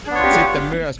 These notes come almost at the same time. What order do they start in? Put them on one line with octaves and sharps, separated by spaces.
D4 B3 C#5 F4 G4